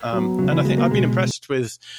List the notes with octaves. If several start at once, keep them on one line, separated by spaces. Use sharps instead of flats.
F#3 B3
C#3 F#3
E3
F#3 G#3 B3
A#3
B2 G#3